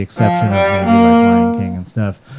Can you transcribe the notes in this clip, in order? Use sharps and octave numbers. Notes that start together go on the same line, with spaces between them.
F3
G3
A#3